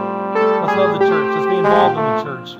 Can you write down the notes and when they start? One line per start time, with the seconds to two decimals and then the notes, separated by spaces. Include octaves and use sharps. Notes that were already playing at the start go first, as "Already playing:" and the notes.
Already playing: G3
0.35 A4
0.68 G#4
1.01 G4
1.64 G#3
1.96 A3